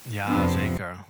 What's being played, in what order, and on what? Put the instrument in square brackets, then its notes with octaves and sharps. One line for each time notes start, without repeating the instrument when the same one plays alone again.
[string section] F2 C3 F3 B3 D4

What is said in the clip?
Ja, zeker.